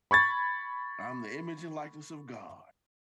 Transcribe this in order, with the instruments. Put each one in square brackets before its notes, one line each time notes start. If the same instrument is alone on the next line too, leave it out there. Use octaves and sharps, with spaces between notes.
[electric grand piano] B5 C#6 G#6 A6